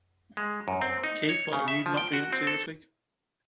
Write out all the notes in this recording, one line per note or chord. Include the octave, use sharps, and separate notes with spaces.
G#3
F#2
C4
D#4
C#5
C#3
E5
F3
G5
F#4
C4
A4